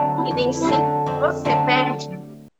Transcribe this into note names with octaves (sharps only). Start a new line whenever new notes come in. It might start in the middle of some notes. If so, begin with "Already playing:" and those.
Already playing: D3 F#3 A3 C4
F2
D3 F#3 A3
F2 C4
D3 F#3 A3 C4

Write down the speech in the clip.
E nem sempre que você perde